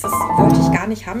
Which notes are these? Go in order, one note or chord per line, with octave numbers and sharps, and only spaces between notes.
D6
C6
B5
A5
D2 C3 E3 G#5